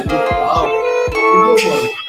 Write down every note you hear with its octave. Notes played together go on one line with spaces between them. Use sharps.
A#3 G#4
F4
E4 C#6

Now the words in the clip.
e tal. Entendeu, mano?